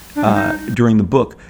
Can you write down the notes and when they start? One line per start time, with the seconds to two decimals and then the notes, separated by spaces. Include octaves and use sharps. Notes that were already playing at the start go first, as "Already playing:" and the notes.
0.16 D4
0.25 G3
0.35 D#4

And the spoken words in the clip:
uh, during the book.